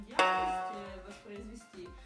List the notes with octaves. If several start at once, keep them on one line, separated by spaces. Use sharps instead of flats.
F#3